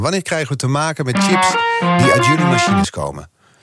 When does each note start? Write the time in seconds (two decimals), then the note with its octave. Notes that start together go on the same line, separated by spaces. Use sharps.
1.15 G3
1.33 F#3
1.54 A#4
1.82 F3
2.03 C#5
2.19 F4
2.38 F3
2.51 F4
2.67 G3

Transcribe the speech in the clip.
wanneer krijgen we te maken met chips die uit jullie machines komen?